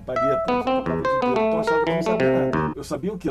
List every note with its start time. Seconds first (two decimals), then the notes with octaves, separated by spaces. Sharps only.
0.16 E5
0.48 B3
0.67 C4
0.86 E2
1.05 C5
1.22 B3
1.36 A3
1.67 A#4
1.87 E3
2.06 A3
2.20 C3
2.53 D#2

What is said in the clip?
palheta, eu só tocava de dedo. Então eu achava que eu não sabia nada. Eu sabia o quê?